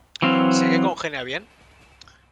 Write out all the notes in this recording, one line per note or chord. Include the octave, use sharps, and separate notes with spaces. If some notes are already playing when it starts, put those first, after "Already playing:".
E3 F#3 C4 F5